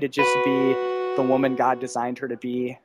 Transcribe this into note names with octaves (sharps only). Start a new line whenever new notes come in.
F#4 B4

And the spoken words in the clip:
to just be the woman God designed her to be,